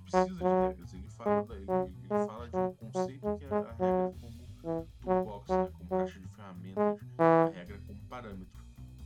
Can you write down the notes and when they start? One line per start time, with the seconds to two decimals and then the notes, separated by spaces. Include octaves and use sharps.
0.13 F#3
0.42 F#3
1.26 G#3
1.69 F#3
2.11 G#3
2.53 F#3
2.95 F#3
3.24 G#3
3.51 G#3
3.80 F#3
4.65 E3
5.07 F#3
5.49 F#3
5.91 F#3
6.77 G#3
7.20 E3